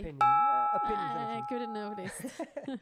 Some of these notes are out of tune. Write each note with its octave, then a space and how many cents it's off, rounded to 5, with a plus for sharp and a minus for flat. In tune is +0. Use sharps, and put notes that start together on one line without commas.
G#5 +0 E6 +0